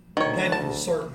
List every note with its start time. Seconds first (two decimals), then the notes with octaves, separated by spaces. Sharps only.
0.17 D2 D#3 C#5
0.52 A5